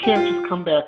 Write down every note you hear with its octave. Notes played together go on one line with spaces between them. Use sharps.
G4
F4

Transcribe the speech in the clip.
can't just come back